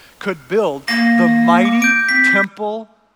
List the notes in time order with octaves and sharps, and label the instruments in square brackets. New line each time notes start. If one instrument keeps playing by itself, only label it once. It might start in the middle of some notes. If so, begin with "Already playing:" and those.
[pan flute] A#3 [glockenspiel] A#6
[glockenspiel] D6
G6 D7
[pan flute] C4 [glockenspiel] B6